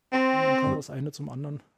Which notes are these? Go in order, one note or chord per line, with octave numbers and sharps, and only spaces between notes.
C4